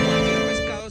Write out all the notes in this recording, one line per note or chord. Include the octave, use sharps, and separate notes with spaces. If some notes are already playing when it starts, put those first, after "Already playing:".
Already playing: C#3 E3 A3 C4 D5